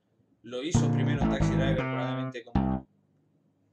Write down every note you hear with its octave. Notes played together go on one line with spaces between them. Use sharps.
A#2 D3
A1 A3
G#1 E3
C3
C2